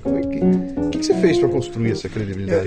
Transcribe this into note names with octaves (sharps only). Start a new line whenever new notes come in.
E2 C#4
B2 F#3
E2 D4
D#4
B2 F#3 E4
F4
G#2
D#3 G3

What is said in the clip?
Como é que. O que, que você fez para construir essa credibilidade?